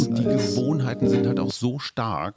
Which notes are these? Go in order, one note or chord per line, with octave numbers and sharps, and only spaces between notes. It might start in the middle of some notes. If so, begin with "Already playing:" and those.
Already playing: A#2 G3 A#3
G3 D4 G#4 D#5
C3 G3 D4 G4 A#4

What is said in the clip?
und die Gewohnheiten sind halt auch so stark.